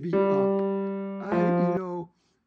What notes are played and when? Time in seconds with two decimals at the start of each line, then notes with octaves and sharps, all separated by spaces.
0.13 G3
1.32 F3